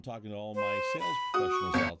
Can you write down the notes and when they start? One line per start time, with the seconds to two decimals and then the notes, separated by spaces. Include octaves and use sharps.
0.55 C5
1.00 B5
1.34 F#4 D#6
1.52 C#6
1.74 G1 C#7